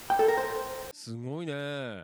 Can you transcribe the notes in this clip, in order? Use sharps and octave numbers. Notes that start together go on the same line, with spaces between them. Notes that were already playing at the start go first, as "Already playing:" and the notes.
G5
A4
A#4
C5